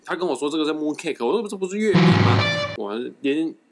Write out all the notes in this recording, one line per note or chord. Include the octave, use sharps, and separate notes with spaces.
E3 F#3
G#2 F#3
D5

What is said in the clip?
他跟我说这个是 moon cake，我说这不是月饼吗？我连